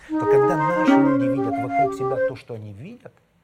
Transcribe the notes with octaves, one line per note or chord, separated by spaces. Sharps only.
D#4
G#4
D#4
C5
D#4
C#4 G4
C5
C5
G4
F5
F5
G4
G4
C5